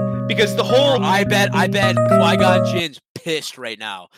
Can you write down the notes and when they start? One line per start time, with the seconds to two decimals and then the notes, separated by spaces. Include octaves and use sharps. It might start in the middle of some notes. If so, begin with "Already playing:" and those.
Already playing: B2 G3 C#5 D#5
0.13 B2
0.42 G3
0.69 B2 D#5
0.98 G3
1.26 B2
1.54 G3
1.83 A#2 D#5
1.97 D#5
2.11 G3 E5
2.25 E5
2.39 A#2 D#5
2.47 C#5
2.54 D#5